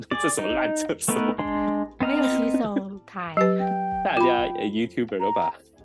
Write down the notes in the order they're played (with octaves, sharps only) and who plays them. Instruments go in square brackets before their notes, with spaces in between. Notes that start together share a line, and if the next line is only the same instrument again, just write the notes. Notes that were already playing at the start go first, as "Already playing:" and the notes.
[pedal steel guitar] G#4 D5
D#4
A3 B3 D#4 A#4 B4
G#3 D4 C6
B3 C4 D#5 A#5 F6
[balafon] F#3 G4 B4
[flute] G5
[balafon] F4 B5
[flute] A#5